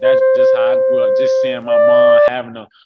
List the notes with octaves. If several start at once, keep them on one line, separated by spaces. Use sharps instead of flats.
C5
C5
C5
C5
D5